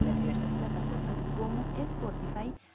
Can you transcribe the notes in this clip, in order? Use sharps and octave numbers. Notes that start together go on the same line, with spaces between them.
D1 C#2 A3 D4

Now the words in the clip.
las diversas plataformas como Spotify,